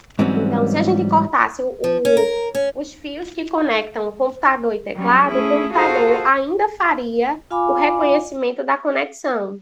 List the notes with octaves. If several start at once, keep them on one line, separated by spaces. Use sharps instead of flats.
G#2 E3 F#3 G3 C4 C#4
F3
C#4
A#4
C#4
F#3 G3 C#4
A3 C#4 E4 G#4
F4 F#4 G#4 A4 C5
F4 F5 G#5 B5 D6